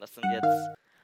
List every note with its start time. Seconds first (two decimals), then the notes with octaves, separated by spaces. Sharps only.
0.23 G2 F#5
0.43 D#3 F5